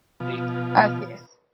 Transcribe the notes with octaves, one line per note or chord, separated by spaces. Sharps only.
B2 F3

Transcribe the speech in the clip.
Sí. Así es.